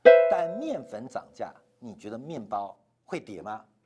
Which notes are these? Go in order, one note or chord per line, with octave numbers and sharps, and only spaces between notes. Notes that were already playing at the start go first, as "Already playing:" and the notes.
B4 C5 E5